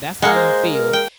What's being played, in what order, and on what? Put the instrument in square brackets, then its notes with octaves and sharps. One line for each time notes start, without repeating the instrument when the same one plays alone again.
[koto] G#3 A#3 [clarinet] F#5
[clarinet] C5
A#4
[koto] G5